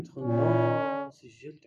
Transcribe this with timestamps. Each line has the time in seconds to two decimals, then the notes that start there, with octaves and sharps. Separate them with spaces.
0.21 A#2 C#4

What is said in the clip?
دخلنا سجلت